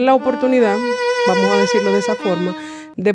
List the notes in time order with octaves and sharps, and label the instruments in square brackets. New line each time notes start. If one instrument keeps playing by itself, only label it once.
[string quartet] D4
B4
D#4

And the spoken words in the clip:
la oportunidad, vamos a decirlo de esa forma, de